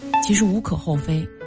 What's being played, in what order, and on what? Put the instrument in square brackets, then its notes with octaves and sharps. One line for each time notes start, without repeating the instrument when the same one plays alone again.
[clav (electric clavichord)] A5